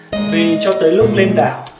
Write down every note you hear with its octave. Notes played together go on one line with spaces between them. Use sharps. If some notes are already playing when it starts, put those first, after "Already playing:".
A#2 G#3 D#5
A#2 G#3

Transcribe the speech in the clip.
vì cho tới lúc lên đảo,